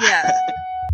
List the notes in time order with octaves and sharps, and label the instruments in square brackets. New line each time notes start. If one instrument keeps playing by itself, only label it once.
[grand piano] F#5